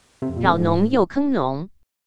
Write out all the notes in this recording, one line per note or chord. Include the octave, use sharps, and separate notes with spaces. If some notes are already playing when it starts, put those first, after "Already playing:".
C3
F2
A#2
F2
G#2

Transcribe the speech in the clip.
扰农又坑农，